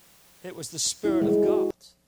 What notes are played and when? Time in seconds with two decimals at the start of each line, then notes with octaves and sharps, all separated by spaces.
1.05 E4
1.22 G#3
1.44 F#4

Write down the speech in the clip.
It was the Spirit of God,